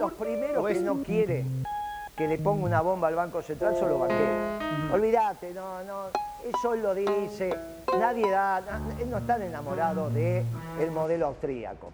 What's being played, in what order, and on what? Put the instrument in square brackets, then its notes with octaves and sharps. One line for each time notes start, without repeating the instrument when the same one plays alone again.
[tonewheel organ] D5
F4
C#4
F3
C3
G#5
G#5
D#3
A2
[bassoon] F3 [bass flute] E5
[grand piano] G#3
D#4
[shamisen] G#5
B5
G#3 G#4
E3
F#4 C5
B5
[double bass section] D2
A#2
F#3
A#2
E3